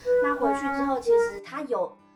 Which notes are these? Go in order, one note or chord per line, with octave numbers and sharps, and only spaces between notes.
B4
C#4
A#4